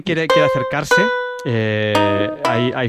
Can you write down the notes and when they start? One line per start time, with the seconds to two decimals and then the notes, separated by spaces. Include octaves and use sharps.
0.30 C5
0.91 B4
1.95 D#4
2.45 E4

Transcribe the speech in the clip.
quiere, quiere acercarse, eh, hay, hay,